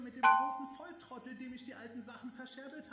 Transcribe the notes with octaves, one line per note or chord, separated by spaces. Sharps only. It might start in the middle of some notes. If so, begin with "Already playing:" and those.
G5 A5 C6 F#6 D7